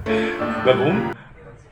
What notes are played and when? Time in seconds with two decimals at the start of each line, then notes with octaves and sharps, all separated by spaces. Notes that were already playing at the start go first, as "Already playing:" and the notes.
0.06 A3 C#4 D4 F4 A4
0.39 D#2 A2 D4 D5 E6
0.65 G3 F#6 G#6
0.90 C#2 F4 G4 A#5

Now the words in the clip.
Warum?